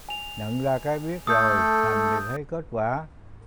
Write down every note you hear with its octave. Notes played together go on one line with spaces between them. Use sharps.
G#5 F7
A3 A4 D#6 G6